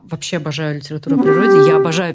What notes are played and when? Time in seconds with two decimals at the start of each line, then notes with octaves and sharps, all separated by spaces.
1.07 C#4
1.15 B3
1.24 G4